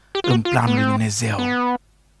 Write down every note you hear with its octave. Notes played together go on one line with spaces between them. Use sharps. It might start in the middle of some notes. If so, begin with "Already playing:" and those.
G4
F4
F#4
F4
B3
C4
B3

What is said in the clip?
în planul lui Dumnezeu.